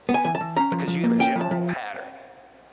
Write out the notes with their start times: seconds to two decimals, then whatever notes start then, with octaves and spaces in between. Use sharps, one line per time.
0.09 B3
0.14 G#5
0.25 E3 G#5
0.35 A5
0.41 E3
0.56 C#4 A#5
0.72 F3
0.88 F3
1.04 A#3
1.19 C#4 G5
1.36 F3
1.41 A5
1.51 F3